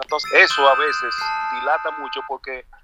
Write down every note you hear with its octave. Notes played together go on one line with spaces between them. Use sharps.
C7
E6 A6 D7 D#7
C6 D#6 F#6 G6 E7 F#7
F#6
A5 F6 C7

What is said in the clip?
Entonces, eso a veces dilata mucho porque